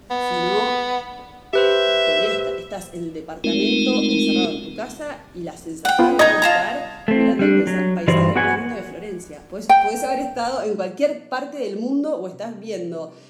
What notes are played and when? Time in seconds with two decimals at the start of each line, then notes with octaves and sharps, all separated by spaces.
0.11 B3
1.53 G4 B4 C5 E5
3.44 G#3 A3 C4 D#4 F4 A#4
5.85 F#5 G5
5.99 B3 F4 B4
6.19 D#4 D#5 A#5 G#6
6.42 F4 A5 A#5
7.08 A3 C4
7.39 G3 D4
7.67 F#3
8.08 G2 E3 D#4 F#4 C5 D5
8.35 B3 F#4 B4 F#5 G#5
9.69 G5